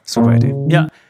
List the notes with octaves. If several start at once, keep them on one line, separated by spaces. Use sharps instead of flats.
A#2
C#3
D#3